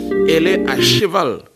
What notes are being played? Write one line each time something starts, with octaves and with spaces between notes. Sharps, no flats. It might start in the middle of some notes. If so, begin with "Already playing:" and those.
Already playing: G3 A#3 D4 F4 G#4
G3 G4
A#3 D4 F4 G#4
B2 F4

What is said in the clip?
elle est à cheval